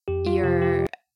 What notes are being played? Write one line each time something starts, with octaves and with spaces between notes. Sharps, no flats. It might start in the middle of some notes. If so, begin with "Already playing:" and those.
F2 G4
F4
C3 F3 G4
G4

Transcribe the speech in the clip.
your